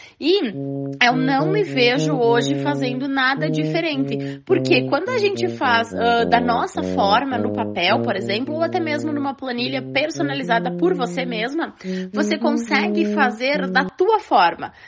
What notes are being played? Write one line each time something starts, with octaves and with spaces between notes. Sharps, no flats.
C#3
D#3
D#3
C#3
D#3
C#3
D#3
C#3
C3
A#2
A#2
G#2
F#2
F2
F#2
G#2
A#2
A#2
A#2
C3
C#3
F3
F#3
G#3
A#3
G#3
F#3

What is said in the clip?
E eu não me vejo hoje fazendo nada diferente. Porque quando a gente faz uh, da nossa forma, no papel, por exemplo, ou até mesmo numa planilha personalizada por você mesma, você consegue fazer da tua forma,